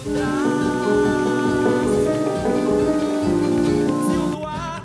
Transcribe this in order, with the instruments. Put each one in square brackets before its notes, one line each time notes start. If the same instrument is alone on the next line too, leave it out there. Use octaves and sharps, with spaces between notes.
[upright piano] G#3 [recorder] D4
[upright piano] B2
B3
B2
[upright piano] G#3 [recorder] D4
[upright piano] B2
B3
B2
B3
G#3
D#4
G4
[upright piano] B3 [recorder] D4
[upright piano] G#3
D#4
G4
F3
A#2
G#3
C4
F3